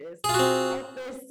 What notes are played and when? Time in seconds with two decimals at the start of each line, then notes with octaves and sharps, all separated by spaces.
0.24 G#4
0.29 F4
0.34 F#4
0.39 C4